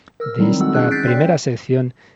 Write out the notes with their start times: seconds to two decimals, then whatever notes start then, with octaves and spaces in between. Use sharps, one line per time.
0.20 A#4 E6 F6
0.38 D#3 F#3 G3 C4 D#4 E4
0.60 G#3 F#4 A4 F#5 E6
0.75 C#4 D4 G#4 F#6
0.91 F#6 G6 A6 B6 C7 D7
1.05 C#5 D5 G5 C6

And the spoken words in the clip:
de esta primera sección